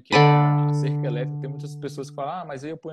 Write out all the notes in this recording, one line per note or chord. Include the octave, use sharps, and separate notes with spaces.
D3 A4 D5 B5